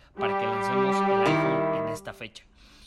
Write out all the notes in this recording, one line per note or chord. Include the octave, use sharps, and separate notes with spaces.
G3 G4
D#3 E4